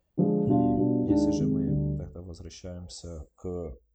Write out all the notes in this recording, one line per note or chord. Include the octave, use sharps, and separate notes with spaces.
D3 F3 G#3
B2 G3 D4 F4
B2 G3 D4 F4
D#2 D#3 G#3 D4 F4
C3 D#3 G#3
D2 D3 G3